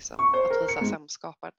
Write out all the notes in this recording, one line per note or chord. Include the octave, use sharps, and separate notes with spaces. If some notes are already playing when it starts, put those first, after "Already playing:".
C#6
C5
A#4
C#7
G#2